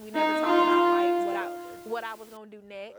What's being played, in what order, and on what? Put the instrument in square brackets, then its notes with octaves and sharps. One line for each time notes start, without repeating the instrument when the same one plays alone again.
[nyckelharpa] D#4
F4